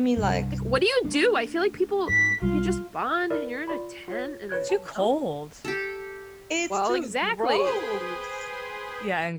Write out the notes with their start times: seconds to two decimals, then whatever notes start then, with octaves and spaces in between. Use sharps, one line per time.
0.17 C2 G2
1.05 A3 D4
2.09 G#2 B6
2.42 B1 G3 G#3 F4
3.30 E4 A4 A#4 D5 E5
3.68 F4 D5 B5
4.08 F4 C#5
4.49 B4 C#5 F#6 G#6
4.69 A5
5.65 G4 A4
7.64 G#4 B4 C5 G5 C6 D#6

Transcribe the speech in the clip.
mean like? Like, what do you do? I feel like people you just bond and you're in a tent and It's too cold. It's Well, too exactly. gross. Yeah, and